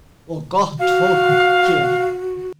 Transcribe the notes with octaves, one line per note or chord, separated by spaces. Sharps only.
F#4 F5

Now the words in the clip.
og gott fólk hér.